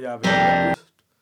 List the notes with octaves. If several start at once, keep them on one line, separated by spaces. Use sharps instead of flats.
F2 C3 F3 A#3 D4 G4 A#4